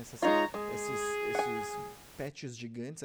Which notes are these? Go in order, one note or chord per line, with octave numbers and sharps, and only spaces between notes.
G#3 D#4 F4 C#5 A#5
G#3 G#4
F#5 G#5